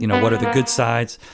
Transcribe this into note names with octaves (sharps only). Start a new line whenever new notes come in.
B3
A#3